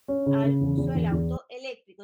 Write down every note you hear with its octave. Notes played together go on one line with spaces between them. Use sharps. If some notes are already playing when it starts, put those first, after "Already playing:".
C#4
C#3
C#3
E2
E2
E2
E2